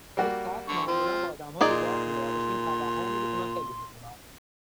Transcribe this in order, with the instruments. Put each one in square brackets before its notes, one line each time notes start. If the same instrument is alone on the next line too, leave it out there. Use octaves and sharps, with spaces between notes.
[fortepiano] G3 A#3 F#4
[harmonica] D3 C#6
C4 F4
[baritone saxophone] A#2 [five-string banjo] D#4 G#4 D5 [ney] C6